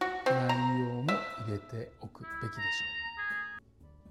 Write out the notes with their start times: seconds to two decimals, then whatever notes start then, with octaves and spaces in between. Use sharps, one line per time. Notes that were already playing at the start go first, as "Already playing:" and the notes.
0.01 F#4
0.26 C4
0.49 A#5
1.08 E5
2.23 E4
2.58 A#5
3.18 G#4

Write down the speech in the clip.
内容も入れておくべきでしょう。